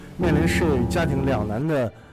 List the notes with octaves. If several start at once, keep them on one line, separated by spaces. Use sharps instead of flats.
D1 F2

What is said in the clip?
面临事业与家庭两难的